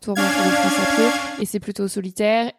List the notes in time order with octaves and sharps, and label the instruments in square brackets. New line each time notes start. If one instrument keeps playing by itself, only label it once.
[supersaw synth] C#4 D4 F5 G#6